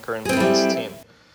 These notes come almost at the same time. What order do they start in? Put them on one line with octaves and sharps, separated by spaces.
G#4 C4 A4 E4 G3